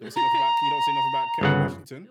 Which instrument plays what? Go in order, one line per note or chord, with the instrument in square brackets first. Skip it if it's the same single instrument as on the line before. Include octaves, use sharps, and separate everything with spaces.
[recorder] A#5
[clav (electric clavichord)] G1 C#3 F#5